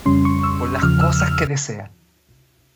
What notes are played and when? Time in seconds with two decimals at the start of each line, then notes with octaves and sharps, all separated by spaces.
0.06 F2 C#3 G3 C#4 C6
0.25 C#6
0.43 E6
0.82 E2 C#3 F3 F6
1.01 E6
1.20 F6